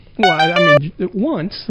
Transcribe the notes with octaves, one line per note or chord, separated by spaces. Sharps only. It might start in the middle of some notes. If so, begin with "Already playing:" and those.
F#5
G5
D5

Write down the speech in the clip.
Well, I mean, once.